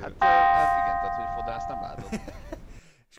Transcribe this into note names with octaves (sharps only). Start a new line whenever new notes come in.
F5 G5 C6 D#6 G6 A#6